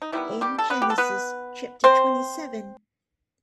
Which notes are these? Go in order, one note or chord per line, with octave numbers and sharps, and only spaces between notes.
D#4
D#3 E3 G3 B3 E4
G3 G4
A4
B3 B4
G4
A4
B3 B4
C4 C5